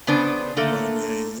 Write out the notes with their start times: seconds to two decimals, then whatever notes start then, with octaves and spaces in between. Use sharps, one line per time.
0.07 C#3 B3 D4 C5
0.57 D3 A3 A#3 A4